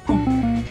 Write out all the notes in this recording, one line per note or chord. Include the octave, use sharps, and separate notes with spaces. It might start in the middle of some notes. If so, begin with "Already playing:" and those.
C2 A#2 D4
C4
A#3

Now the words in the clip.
¿Cómo?